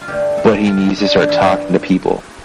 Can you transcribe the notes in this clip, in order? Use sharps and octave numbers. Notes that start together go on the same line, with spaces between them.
F4
G2 D3 A3 G4
A4
F4
D4
D4
G2 E3 A#3 E4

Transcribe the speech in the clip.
but he needs to start talking to people.